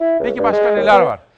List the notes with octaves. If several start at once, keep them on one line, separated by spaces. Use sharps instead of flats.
E4
C#2
G2
G#3
D#2
B3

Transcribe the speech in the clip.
Peki başka neler var?